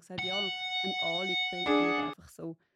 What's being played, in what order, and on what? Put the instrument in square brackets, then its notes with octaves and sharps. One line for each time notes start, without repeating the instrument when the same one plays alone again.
[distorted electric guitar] F#5
[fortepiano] D4 G#4